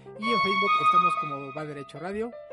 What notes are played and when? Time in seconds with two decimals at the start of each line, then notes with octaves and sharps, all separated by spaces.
0.23 C#6
0.67 D#6